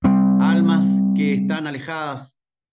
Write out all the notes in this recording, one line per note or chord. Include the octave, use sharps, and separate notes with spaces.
G3 C4